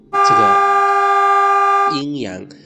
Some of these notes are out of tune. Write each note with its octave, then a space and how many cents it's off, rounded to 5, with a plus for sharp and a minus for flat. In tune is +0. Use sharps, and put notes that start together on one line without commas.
G4 +25 F5 +15 G#5 -40